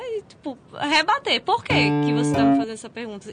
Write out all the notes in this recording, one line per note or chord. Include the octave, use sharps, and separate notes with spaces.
D3
C#3